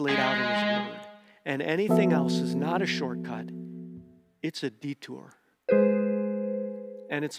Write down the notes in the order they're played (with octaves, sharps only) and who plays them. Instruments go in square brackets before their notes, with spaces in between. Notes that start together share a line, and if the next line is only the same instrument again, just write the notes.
[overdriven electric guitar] G#3 G#4
[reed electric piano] F3 B3 F#4 A4 E5
[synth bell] G#3 G#4 B4 C5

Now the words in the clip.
laid out in His Word. And anything else is not a shortcut, it's a detour. And it's